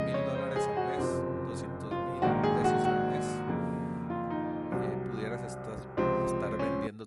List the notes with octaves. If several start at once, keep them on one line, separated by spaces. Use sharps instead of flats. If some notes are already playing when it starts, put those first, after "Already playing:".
Already playing: F2 C#3 G#3 D#5
C#5
C5
G#4
F#4
F#1 F2 C3 F3 C4
F4
A#1 G#2 D#3 A#3 F#4
G#4
F#4
F#4
F2 C#3 F#3 A#3
F4
D#4
C2 C3 F#3
C#2 C3 F3 C4
C#4